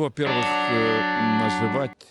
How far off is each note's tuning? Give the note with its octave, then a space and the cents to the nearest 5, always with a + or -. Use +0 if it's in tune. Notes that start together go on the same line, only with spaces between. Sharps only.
F#3 +0 D4 +0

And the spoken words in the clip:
во-первых, э, называть